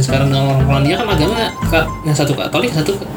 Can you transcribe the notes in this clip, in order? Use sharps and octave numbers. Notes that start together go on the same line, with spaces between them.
A1 G2 D3 G3 B3 E5
E5
F5
D2 C3 E3 A3
D5
F5
A5
C2 B2 B3 A5
B5
A5
C6
G1 G2 E3 A3 B5
C6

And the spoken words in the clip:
sekarang dengan orang Polandia kan agamanya ka- yang satu Katolik satu